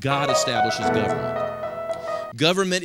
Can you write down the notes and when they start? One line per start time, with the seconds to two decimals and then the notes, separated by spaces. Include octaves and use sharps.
0.11 C#5
0.29 D#5
0.56 F#5
0.69 E5
0.81 E2 B2 A3 F#5
1.09 E5
1.36 D#5
1.63 E5
1.89 E5
2.08 D#5